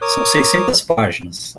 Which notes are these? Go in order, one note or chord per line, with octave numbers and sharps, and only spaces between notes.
A#4 C#5 D6 D#6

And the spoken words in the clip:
São 600 páginas.